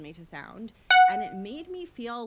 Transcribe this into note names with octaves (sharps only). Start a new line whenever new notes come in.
F#5